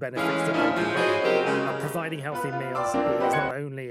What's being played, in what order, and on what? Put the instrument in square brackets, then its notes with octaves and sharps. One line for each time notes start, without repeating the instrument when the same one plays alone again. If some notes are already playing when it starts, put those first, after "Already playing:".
[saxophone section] A2 E3 G#3 C#4 E4 F5
D2 A#2 F3 C#4 D4 E4
F3 G#3
E4 F#4 G#4 C5 C#5 D#5
C#3 F#3 C4 G4 A#4
C#3 G#3
[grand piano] B3 F4 B4
F4
D5 G5 C6 D6 E6
F3 A#3 C4 D4
G4 B4 C5 D#5 F#5 G5
C6 F#6 G#6 C#7